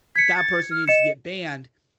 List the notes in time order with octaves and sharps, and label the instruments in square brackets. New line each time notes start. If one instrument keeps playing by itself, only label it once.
[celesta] G#6 C#7 [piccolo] B6
[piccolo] A6
F6
[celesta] D#5 C#7 [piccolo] E7